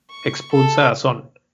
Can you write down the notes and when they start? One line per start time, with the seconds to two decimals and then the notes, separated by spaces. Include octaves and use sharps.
0.10 C#6
0.52 A4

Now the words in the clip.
expulsa a Son.